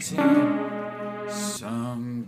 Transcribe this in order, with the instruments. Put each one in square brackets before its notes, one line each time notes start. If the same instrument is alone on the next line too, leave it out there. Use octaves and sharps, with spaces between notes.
[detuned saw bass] G#3 [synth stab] C#4 D4